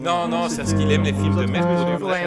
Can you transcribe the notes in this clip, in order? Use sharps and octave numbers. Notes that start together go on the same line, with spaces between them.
A#3
G1 G2
G2
F3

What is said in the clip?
Non, on non, c'est parce qu'il aime les films de merde pour du vrai.